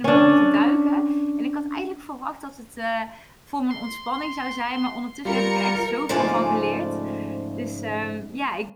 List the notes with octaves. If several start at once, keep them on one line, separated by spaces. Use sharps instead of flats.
C#4 D4
C6
G3 F4 A#4 C#7
G#2 C#3 F3 A3 D5 G#5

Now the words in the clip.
een boek te duiken. En ik had eigenlijk verwacht dat het uh, voor mijn ontspanning zou zijn. Maar ondertussen heb ik er echt zoveel van geleerd. Dus um, ja, ik,